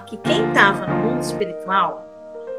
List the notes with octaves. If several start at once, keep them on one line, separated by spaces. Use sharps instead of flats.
D2 D3 F3 A#3 F4
D2 D3 F3 A#3 F4